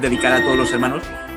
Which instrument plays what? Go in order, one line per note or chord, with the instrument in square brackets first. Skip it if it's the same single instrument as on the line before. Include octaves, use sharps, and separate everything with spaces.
[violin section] D4 A#6 [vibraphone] E4 F4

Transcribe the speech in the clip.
dedicada a todos los hermanos,